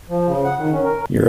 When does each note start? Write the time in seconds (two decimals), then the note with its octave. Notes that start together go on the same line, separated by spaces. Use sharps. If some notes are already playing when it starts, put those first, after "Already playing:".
0.10 F3
0.28 C#3
0.44 F#5
0.58 D#3
0.73 C#4
0.84 A#4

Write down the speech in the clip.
you're